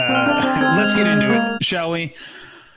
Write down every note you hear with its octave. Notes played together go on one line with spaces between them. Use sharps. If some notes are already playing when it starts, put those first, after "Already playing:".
Already playing: F7
C4
F6
D4
F7
C4
C4 G#6
G#3
F7
G#3
G#6
G#3
A#3 G#6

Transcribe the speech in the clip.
Uh, let's get into it, shall we?